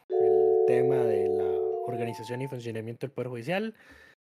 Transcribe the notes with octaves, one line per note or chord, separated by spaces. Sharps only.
F#4 G#4 A4 D5 F5 F#5
F#4 A#4 F5
A5